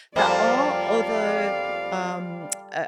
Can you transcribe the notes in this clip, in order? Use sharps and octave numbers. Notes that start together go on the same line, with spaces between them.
F2 G3 A#3 F4 A4 C5 D5 F5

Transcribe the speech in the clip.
there are other. Um, uh,